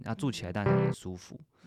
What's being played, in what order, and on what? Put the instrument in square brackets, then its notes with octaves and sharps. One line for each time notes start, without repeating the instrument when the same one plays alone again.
[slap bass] C3 E3 [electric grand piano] G3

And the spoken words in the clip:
那住起来当然也舒服，